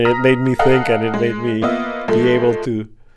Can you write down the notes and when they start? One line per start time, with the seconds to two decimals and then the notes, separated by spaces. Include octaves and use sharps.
0.05 A#5 D#6 F6 A#6 B6
0.59 A4 D#5 F5 F#5 A#5
1.14 G#3
1.62 A#3 B3 F4 D#5 E5
2.08 F3 G#3 A3 A4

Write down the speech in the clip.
It made me think, and it made me be able to